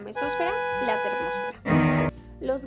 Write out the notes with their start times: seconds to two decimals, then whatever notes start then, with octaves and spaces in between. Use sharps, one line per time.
0.16 B4 G#5
1.65 E2 D#3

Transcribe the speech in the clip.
mesósfera y la termósfera. Los